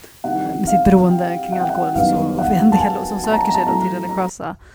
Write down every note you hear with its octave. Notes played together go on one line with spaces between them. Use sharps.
C2 C3 D#3 F#5
F5
G5
F#5
G5
F#5
F#2 D#3 G3 B3 E4 F5
F#5
A5
G#5
A5
A#5
A5
A#5
A5
A2 F#3 A3 A#5
A#5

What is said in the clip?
Eh, med sitt beroende kring alkohol eller så. Och en del som söker sig då till religiösa